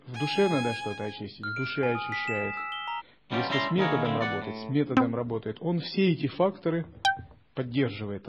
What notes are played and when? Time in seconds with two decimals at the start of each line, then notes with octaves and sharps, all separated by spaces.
0.15 G#5
1.43 F6
1.56 D7
1.83 G#5
1.95 D#6
2.12 B6
2.27 E7
2.57 E6
2.72 G7
2.88 A#5
3.31 B2 F#3 G3 C#4 F4 G4
3.49 G3 C#4 E4 E5 A#5 C6
3.77 D#3 A#3 E4 G#4 A#4 C#5
4.05 D3 A#3 C4 E4
4.20 E2 D5 F#5
4.42 A2
4.97 C4
7.05 G5